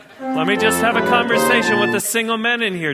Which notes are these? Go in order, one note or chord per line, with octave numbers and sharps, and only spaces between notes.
C4
F2 A4
A1 F#2 G#3 A3 D4 B4
D#2 C#3 D#4 C5
A#2 D3 A5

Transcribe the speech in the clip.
Let me just have a conversation with the single men in here.